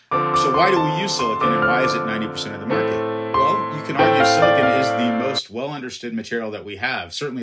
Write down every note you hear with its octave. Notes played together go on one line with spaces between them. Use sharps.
D3 F3 C4 D6
D6
C6
A5
C6
D3 F3 C4 D6
F6
D6
A2 A3 C4
C6
A2 A3 C4 G5
F5
D5
F5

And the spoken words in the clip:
So why do we use silicon, and why is it ninety percent of the market? Well, you can argue silicon is the most well understood material that we have, certainly